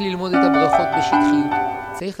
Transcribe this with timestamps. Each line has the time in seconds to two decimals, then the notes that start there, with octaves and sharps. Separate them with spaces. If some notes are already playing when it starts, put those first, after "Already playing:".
Already playing: A5
0.33 C#4 D5 F#5
0.54 D5 F#5
0.73 E5 G5
0.92 F#5 A5
1.12 D4 G5 B5
1.51 F#5 A5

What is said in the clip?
ללמוד את הברכות בשטחיות, צריך